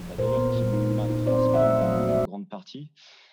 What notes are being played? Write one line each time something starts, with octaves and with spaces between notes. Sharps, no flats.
A#2 A#4 C5
B3
A#2
D#4
D#4
D#4
C4 C5 D5
F3
E5 F#5
A3
F#3 D#5 F5
A#3
D5 E5